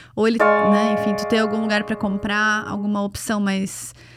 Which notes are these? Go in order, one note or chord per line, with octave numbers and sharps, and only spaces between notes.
G#3 D5 F5 C#6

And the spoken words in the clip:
Ou ele, né, enfim, tu ter algum lugar para comprar, alguma opção mais,